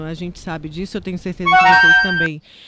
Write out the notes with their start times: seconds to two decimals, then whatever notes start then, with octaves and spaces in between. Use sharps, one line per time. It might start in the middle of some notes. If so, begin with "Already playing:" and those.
1.46 C#6
1.53 F#5
1.59 E6
1.65 A#5
1.72 G6